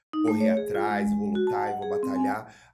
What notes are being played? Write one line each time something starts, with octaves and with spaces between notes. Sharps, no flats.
D#4
A3
C#5
G#4
F4
G#3
F#4
A5
F#5
G#4
C4
G#5